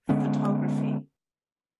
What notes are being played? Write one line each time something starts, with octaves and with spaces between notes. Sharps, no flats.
D3 G#3 B3 C#4